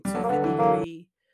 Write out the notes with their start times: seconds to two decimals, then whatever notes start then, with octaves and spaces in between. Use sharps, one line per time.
0.05 G3
0.14 D3 F#3
0.24 A#3
0.29 D3 B3
0.44 E3
0.59 F#3 A#3